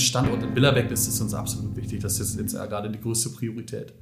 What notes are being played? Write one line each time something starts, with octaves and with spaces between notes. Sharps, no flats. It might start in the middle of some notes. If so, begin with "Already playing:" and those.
F#1 A2 G#3 C4